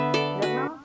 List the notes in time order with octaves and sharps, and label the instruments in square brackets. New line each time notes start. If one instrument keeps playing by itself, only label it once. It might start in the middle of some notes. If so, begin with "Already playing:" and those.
Already playing: [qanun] D3 B3 B4 E5
A4 D5
F#4 B4